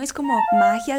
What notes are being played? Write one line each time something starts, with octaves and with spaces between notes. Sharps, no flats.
A#5
A5
F5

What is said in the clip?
es como magia